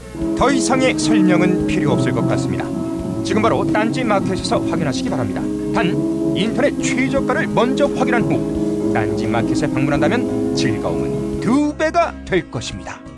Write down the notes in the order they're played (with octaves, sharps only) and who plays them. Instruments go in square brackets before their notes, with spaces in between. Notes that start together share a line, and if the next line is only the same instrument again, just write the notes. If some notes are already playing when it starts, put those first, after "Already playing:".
[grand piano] E3 G#3 C#4 E4
E3 G#3 C#4 E4
D#3 A3 D#4
D#3 A3 D#4
D#3 G#3 C#4
D#3 G#3 C#4
C3 F#3 C#4 E4
C3 F#3 C#4 E4
F#3 C#4 E4
F#3 C#4 E4
A2 F#3 C#4 E4
A2 F#3 C#4 E4
C#3 E3 C4 D#4
C#3 E3 C4 D#4
A2 F#3 C#4 E4
A2 F#3 C#4 E4
F#3 C4 E4
F#3 C4 E4
C#3 G#3 D#4
C#3 G#3 D#4
C#3 E3 G#3 C#4 E4
C#3 E3 G#3 C#4 E4
C#3 E3 C4
C#3 E3 C4
D#3 G#3 D#4
D#3 G#3 D#4
E3 G#3 C#4
E3 G#3 C#4
D#3 G#3 C#4 E4
D#3 G#3 C#4 E4
A2 G#3 C#4 E4
A2 G#3 C#4 E4
E3 C4 D#4
E3 C4 D#4
A2 G#3 C4 E4
A2 G#3 C4 E4
C#3 G#3 C#4 E4
C#3 G#3 C#4 E4
C#3 E3 G#3 C#4
C#3 E3 G#3 C#4